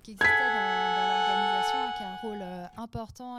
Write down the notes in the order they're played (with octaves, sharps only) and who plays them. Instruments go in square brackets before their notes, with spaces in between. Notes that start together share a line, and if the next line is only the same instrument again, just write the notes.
[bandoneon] A4 [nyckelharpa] F#5 G#5 [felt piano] G#6 B6